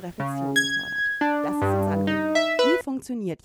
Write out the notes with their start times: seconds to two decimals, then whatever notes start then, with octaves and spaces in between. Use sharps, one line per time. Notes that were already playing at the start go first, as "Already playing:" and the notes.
0.20 C#3
0.56 G#6
1.21 D4
1.62 G2
2.07 D#4
2.35 E5
2.59 B4